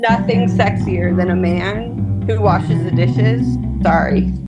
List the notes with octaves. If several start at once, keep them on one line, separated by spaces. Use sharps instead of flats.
B1 G3
E3
A2 F#3
G1
G1
F#2
F#2
A1
A1
G2
G2
B1 D#3
D#3
B2 E3
B2 B3
A3
B3
B2 C4
C2 B3
C2 A3
G3
C2 F#3
C2 F#3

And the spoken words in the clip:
nothing sexier than a man who washes the dishes. Sorry.